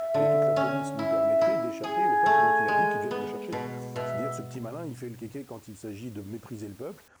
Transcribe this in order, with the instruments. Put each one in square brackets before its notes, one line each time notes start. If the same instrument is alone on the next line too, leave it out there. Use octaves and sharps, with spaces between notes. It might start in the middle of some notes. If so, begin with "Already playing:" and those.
Already playing: [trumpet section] E5
[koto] D3
C#4
[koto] E4 [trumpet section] E5
[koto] E4
[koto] G#4 [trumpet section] G#5
[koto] A3
G#3
B3
B2
[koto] B2 [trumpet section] E5